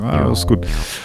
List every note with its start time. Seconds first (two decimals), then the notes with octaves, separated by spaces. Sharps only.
0.14 F2
0.67 D#1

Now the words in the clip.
Ah, das ist gut.